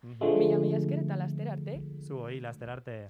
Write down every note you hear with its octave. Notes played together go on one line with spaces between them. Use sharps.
D3 F3 G#3 A3